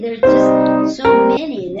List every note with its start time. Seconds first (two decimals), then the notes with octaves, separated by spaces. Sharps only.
0.23 C3 G3 C4 D#4 C5
1.04 G3 C4 A#4